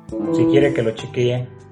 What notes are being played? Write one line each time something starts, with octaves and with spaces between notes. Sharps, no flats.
A2
G#2
E3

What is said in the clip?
Si quiere que lo chiquee,